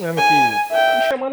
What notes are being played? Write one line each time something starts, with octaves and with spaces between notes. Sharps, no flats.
G#5
E5 G5